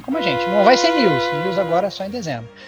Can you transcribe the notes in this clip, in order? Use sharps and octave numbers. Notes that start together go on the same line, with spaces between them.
F4 B4